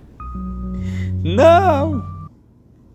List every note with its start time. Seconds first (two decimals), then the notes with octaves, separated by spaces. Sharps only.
0.20 B1 D#6
0.35 F#3
0.50 B1
0.63 F#3
0.78 F#2
0.92 F#2
1.06 F#2
1.20 F#2
1.35 G3
1.49 G3
1.64 G3
1.79 D#3
1.93 G#1 D6
2.07 D#3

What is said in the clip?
não!